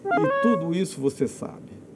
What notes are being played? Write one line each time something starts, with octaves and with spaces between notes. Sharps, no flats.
G4
F5
G#4
C5
C#5